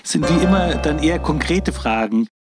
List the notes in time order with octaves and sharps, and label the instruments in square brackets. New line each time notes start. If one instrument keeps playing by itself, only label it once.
[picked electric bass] C2 F3 [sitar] F#2 C5 D5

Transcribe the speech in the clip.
Das sind wie immer dann eher konkrete Fragen.